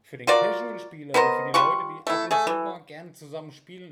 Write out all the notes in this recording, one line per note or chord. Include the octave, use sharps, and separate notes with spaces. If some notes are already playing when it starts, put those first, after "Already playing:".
F4 F#4 A#4 D5
B3 A#4 C5 D#5
G3 F4 F#5 C#6
A3 E4
A3 G#4
E3